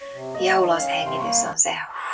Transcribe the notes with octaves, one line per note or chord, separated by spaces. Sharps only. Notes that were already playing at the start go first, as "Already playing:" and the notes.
Already playing: C#5
C3
A#3 D#5
D#3
C#4 F5
G5
C3
C6
A#3 C#6